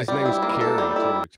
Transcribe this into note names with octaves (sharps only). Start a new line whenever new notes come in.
G3
E4
A#3
A4
G3
E4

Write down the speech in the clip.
His name's Carrie too.